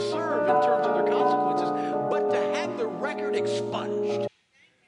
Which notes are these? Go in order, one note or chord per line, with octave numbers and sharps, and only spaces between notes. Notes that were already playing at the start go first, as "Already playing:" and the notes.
Already playing: A#2 G#3 F4
F3 D#4
D4
D3 B3
G#3 A#3
D3 B3
F3
G#3 D4
B2 D4
B2 F4
G#3
A#2
G#3
A#2 G#4